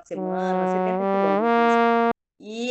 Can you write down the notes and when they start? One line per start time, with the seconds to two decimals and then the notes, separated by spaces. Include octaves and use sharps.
0.16 F#3
0.99 G3
1.42 A#3